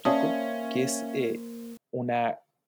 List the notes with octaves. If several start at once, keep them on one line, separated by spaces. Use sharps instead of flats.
A#3 C#4 C5 D5 E5 F5 A5 D#6